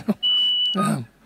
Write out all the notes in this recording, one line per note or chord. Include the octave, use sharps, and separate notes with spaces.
F#7
D#6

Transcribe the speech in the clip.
Ja.